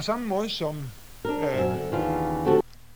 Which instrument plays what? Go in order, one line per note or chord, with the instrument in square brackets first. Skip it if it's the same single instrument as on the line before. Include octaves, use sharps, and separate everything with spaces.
[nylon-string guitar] D4 A#4
F#2 C5 E5
D3
D#2 C#3 E3 B3 D4 F4
D3 F3 A3 F#4 G4 A4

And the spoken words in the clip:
samme måde som øh,